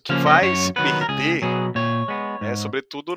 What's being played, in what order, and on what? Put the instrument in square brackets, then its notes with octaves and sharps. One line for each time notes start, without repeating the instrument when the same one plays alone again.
[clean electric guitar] C#3 F3 A#3 C#4 F5
D#5
F#2 C#5
D#3 F#3 B3 B4
A#4
C#2 G#4
B2 F#3 B3 G#4
A#2 C#5
G#3 B3
G#2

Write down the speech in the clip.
que vai se perder, né, sobretudo